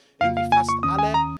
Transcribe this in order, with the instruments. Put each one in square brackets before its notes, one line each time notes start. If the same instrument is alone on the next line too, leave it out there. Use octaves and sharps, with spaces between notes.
[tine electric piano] F2 C#3 A#3 F4 [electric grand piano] F5
[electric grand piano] F5
G#5
C#6
[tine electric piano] D#2 D#3 C#4 [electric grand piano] D#6
[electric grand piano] G#5
A#5